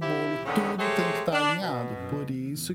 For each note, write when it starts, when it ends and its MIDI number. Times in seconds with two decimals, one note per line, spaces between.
0.01 0.41 48
0.01 0.41 53
0.01 0.41 64
0.01 0.41 67
0.46 0.72 40
0.46 0.72 50
0.46 0.72 51
0.46 0.72 59
0.46 0.72 61
0.78 1.23 56
0.78 1.23 57
0.78 1.23 67
0.78 1.23 72
0.78 1.23 73
1.33 1.53 62
1.62 2.30 47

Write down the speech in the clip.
bolo, tudo tem que estar alinhado. Uhum. Por isso